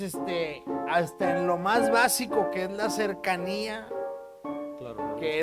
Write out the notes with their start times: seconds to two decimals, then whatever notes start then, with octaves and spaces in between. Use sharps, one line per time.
0.14 C#4 F4 A4
0.67 C#4 F4 A4
1.20 C#4 F4 C#5 G5
1.75 C#4 F4 C#5 G5
2.29 D4 F4 A4 D5 A5
2.82 D4 F4 A4 D5 A5
3.36 G4 A#4 C#5 G5
3.90 G4 A#4 C#5 G5
4.44 D4 A4 D5 A5 C#6
4.98 D4 A4 D5 A5 C#6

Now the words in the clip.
este, hasta en lo más básico que es la cercanía, Claro, no. que